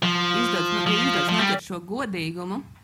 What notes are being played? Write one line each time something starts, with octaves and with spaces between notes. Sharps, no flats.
F3
F3
F3
G3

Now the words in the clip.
izdodas, nu, ja izdodas noķert šo godīgumu,